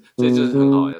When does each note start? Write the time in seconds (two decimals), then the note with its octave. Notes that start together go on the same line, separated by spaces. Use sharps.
0.19 B2
0.53 C#3